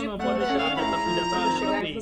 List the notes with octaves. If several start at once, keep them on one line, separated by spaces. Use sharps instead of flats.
A3 F#5
F#5
C#4
F5
E4 A#5 B5
F3
C4
D#4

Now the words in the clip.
de não, cura pode deixar, aí já pra tá, mim já tá, já tá feito.